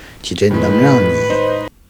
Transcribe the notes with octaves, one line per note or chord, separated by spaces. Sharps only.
A2 D#3 G#3 B4
D#4 C5 D#5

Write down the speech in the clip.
体制内能让你